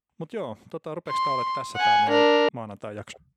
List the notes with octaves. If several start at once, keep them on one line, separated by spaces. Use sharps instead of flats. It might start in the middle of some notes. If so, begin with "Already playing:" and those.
C6
F#5 G#5
D4 A#4